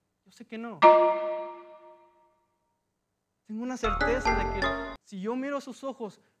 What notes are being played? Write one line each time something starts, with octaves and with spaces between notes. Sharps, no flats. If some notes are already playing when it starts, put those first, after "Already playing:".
F4 D#5 A#5 D6
D#1 F5 C#6 D#6 E6
C#4 D4 G#4 F#6 B6
F1 A#3 G4 A4 A5 C7
C#4 A#4 E5 C6 D#6 A6